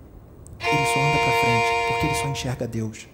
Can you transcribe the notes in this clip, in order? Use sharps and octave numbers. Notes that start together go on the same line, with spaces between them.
F4 A#4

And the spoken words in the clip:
Ele só anda para frente, porque ele só enxerga Deus.